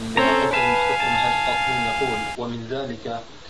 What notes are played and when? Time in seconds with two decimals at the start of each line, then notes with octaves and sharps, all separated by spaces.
0.17 C4 C#4 A4 C#5 A#5
0.53 B4 F5 G#5 A5
1.00 A5